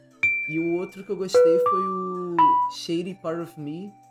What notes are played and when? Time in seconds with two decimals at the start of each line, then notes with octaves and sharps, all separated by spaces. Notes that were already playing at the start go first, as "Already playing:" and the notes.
0.23 D7
1.34 B4
1.66 D6
2.39 B5